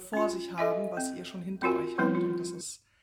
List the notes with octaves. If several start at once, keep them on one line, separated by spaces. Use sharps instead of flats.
C#4 F4
A4 D#5 E5 G#5
C4
C4 F4 F#4 A#4 G#5
F3 G3 B3 C4 E4 B4
F4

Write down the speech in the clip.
vor sich haben, was ihr schon hinter euch habt. Und das ist